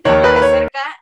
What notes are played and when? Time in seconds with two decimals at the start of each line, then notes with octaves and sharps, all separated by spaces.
0.05 D#2 D#3 C#5
0.24 B4
0.36 B4
0.42 C#5